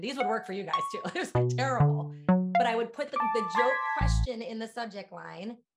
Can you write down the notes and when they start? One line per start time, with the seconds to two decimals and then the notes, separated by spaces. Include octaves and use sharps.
0.20 F#5
0.73 C#6
1.35 B2
1.80 D3
2.29 F#3
2.55 F5
3.16 A5 D6
3.55 A5 C6 D6 G#6 B6
4.01 A1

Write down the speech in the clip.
These would work for you guys too. It was like terrible. But I would put the, the joke question in the subject line,